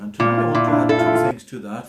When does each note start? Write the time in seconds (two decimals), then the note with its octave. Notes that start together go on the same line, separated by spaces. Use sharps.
0.20 A#2 F4
0.37 F4
0.55 A#2 E4
0.67 D4
0.72 E4
0.89 E4 A4
0.98 F4
1.06 E4
1.15 F4